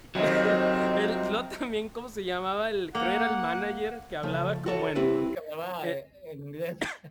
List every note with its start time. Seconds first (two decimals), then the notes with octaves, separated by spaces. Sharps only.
0.15 F2 C3 D#3 F#3 C4
2.95 A#3 F#5
4.23 C#3 F3 A3
4.66 F#4 A4 C#5
4.96 C4 E4 G4 B4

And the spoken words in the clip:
El, lo también, ¿cómo se llamaba? El, creo era el manager que hablaba como en. Que hablaba eh, en inglés.